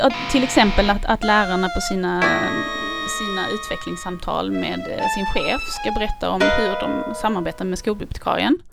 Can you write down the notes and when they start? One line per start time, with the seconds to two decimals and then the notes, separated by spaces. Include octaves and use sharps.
0.10 B3 F4
1.23 F5
2.22 A3 E4 D5 D#5 C#6 A#6
4.53 E5
5.00 A5
5.40 E6
5.76 G#5
6.40 A#4 B4 D#5 F5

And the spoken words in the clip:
till exempel att, att lärarna på sina, sina utvecklingssamtal med eh, sin chef ska berätta om hur de samarbetar med skolbibliotekarien.